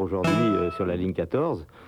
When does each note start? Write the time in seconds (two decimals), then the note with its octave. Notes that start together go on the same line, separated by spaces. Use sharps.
0.24 E3 E4 E5